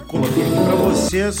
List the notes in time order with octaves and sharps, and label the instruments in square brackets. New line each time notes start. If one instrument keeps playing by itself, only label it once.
[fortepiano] C3 [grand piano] A3
[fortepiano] E3 [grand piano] E4
[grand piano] E4
[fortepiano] F#3 [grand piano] D4
[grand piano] C4
[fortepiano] A3 [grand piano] C4
[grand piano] D4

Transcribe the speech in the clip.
coloquei aqui para vocês